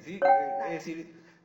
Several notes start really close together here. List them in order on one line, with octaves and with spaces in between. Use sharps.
C#5 F#5 G5